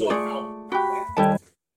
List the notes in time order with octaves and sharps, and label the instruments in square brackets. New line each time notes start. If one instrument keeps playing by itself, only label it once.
[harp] A3 C#6 [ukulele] F4 G#4 D5
[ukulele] F#4 G4 [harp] B5 F#6
[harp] D#2 G3 G#6 [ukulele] G4 A4 A5